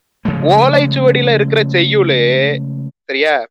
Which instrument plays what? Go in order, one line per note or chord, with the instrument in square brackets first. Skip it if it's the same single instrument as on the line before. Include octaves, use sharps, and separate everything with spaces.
[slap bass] C#3 F3 G#3 A3